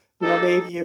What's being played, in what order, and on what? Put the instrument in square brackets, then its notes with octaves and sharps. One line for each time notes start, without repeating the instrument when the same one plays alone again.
[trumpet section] A#3 D#4 G4 A4